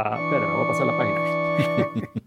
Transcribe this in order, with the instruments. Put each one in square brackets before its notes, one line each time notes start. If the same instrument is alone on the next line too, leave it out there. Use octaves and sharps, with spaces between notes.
[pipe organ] E3 D4 D5 C#6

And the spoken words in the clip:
espera, me voy a pasar la página.